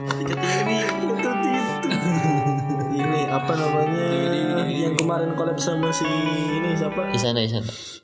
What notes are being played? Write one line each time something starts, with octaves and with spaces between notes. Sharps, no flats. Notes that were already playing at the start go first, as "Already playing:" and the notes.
Already playing: C#3
C#4 F#4
E4
G3
A4
G3 G4
A4
D3
A4
C#3 G4
C#3
B3 F#4
F#4
C#3
G4
A3 A4
D3
D3
C#4
C#4
B4
E3 C#5
B4
G3 A4
G3 B4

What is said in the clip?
Tika Tiwi. Nggak tahu itu. Ini apa namanya? Yang kemarin collab sama si ini siapa? Isana Isana